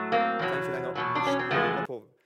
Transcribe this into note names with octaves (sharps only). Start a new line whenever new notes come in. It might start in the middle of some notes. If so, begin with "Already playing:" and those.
Already playing: A2 F#3 A3
A#3 C4
E2 B2 F#3
E2 B2 F#3
D4
C#4
C4
E2 C#3 F3 G#3 A3 B3